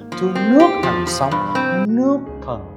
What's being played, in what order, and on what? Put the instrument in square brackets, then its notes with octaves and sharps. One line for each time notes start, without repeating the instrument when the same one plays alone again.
[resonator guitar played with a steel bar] F3
C4
G4
F3
F3
G2
C4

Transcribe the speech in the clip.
Thưa nước hằng sống, nước thần